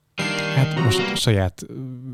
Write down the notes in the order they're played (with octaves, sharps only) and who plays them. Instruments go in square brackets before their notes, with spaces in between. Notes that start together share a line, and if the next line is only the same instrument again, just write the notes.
[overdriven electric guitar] D#3 [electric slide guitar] G3 A#3 D4 [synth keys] C7
[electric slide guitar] C3 F3 F#3 [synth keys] F#4 A#5
[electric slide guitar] G3 B3 G4 [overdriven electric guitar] A#3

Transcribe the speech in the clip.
Hát most saját